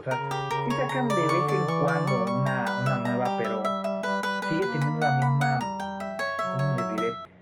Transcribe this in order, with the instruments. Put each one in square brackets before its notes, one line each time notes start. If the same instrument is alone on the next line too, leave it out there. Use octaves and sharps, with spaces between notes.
[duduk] C#3 [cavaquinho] A#4
[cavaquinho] G4
[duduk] C#3 [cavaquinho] A#4
[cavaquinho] C#5
[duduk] C#3 [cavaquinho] A#5
[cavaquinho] D5
[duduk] C#3
[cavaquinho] C#6
[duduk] D3
[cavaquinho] D5
[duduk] E3 [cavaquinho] C#6
[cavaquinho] D5
[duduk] G3 [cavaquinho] C#6
[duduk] F#3
[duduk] G3 [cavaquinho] C#6
[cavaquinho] A#5
B4
E5
A#5
G4
E5
E5
E5
[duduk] G3 [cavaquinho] B4
[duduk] G3 [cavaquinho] B4
[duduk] G3 [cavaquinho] B4
[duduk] A#3 [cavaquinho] B4
[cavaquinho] B5
F#5
B5
F#5
[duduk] G3 [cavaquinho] A#5
[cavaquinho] G5
E5
C#5
[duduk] F#3 [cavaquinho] E5
[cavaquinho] C#5
E5
E5